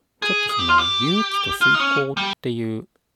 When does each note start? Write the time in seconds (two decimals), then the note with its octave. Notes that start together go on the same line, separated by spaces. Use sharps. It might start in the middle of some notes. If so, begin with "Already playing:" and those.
0.22 G#4
0.49 G#4
0.59 G4
0.69 F4
0.78 G4
1.61 F4
1.74 D#4
1.80 C#4
2.17 G3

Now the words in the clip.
ちょっとその勇気と遂行っていう